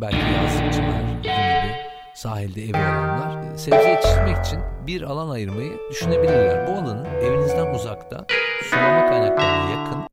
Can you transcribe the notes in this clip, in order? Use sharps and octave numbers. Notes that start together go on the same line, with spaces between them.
A#1 D3 D#3
A4 F#5
D#3 G4
A4 E5 G5
F1 E5
A4 D5
E1 E2
B3 F4 D5 E5 F#5 G5
E2 D3
C#4 C#5
F#5 D7
G#4 A#4 B4
B3 D#4 E4 F#4 D5
D3 E5 A#5